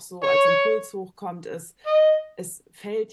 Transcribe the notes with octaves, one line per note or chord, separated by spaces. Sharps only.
C#5
D#5